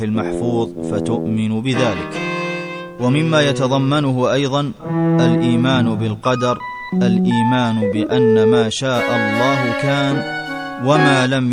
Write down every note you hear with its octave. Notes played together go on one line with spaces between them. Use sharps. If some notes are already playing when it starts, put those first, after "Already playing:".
F2
E2
D#3 G3
D#3 F3 C5
B2
E3
A2
D#6
B5
F#3
A5
B4
D#4
A4
C#4 B4 C#5
D5
D#3 F#5
C#4
C4 F#4 C#5 G#5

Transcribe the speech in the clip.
المحفوظ فتؤمن بذلك. ومما يتضمنه أيضا الإيمان بالقدر الإيمان بأن ما شاء الله كان وما لم